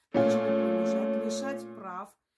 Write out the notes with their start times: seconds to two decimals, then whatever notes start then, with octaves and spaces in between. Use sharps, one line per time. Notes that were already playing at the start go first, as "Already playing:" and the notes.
0.14 A#2 A3 C#4 F4 C#5